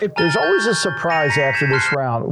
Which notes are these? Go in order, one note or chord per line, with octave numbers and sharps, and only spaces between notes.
G#5 A#5 F6 A6 G7
C#6 G6
G#5 G#6 A#6 C#7 D#7 F7
A#5 B6 C#7 F7
G6 G#6 E7
A5 C6 F6 F#6 C7